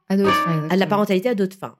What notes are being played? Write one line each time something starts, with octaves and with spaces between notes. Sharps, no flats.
D#4 C#5 D5